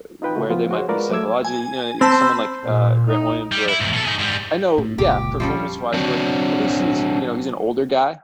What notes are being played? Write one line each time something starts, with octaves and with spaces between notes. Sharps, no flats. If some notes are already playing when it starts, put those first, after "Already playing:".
D#4 F4 B4 G5
C#3 A3 F#4
F3 B3 F4
F#4 G#4 C5 C#5
G#3 F4 A#4 B4 D5
F#3 A3 D6 E6 G#6
G#5
C4 C5 A5 B5 E6
A#2
D#4
G3
E4
E2 G#2
B2 A4
D#4 G#4
G#2 G3
A2
F1 C#2 A#2 G4
F3 G3 C#4
F#3 C4 D4 F#4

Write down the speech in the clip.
where they might be psychologically. You know, someone like uh, Grant Williams, where I know, yeah, performance wise, but at least he's you know he's an older guy.